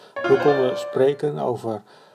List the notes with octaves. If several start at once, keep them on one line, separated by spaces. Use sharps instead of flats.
C#5
F4
F#5
C5
D5